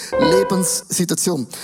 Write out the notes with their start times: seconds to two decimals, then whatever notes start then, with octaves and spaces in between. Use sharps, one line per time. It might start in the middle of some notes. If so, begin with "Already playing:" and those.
0.13 C5
0.22 B4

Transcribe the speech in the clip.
Lebenssituation.